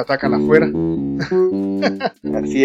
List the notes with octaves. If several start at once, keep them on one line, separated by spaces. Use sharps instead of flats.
D2
E2
C#2
F#3
G2
D2